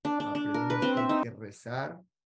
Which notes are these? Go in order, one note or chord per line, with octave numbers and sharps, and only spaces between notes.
D4
D4
D4
A#4
B4
C4
E5
D#4